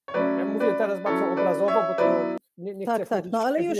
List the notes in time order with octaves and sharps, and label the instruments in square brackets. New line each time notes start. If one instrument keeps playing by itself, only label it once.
[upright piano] C#5
F#3 A3 C#4 B4 D5
B4 D5
F#3 C#4 E4 A4 C#5
B4 D5
C#5 E5
F#3 B3 E4 B4 D5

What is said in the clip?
Ja mówię teraz bardzo obrazowo, bo to nie, nie tak, chcę Tak, no ale już